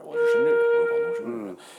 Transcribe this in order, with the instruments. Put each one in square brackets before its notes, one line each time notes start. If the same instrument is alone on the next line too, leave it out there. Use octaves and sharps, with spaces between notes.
[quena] A#4